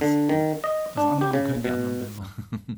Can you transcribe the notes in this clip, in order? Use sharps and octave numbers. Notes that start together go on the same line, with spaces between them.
D3
D#3
D#5
D4
G4
C#3
B2